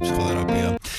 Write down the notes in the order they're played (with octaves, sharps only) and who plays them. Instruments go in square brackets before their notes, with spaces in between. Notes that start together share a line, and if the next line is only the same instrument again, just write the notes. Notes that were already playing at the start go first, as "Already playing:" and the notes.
Already playing: [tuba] F2 [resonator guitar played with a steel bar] F4
[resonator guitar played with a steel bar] D3
F3
A#3